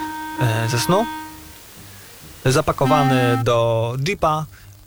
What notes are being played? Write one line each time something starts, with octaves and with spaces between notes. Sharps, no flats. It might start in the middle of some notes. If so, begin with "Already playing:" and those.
Already playing: D#4
D#4
C4
C4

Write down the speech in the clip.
e, ze snu, zapakowany do jeepa